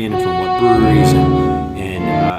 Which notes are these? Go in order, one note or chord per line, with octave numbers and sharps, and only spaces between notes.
F#4
D#2 C#3 A3
F#2 D#3 A#3 F4 A4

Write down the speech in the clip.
in and from what breweries and and uh,